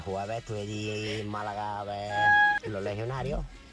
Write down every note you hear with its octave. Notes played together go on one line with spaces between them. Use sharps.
G#5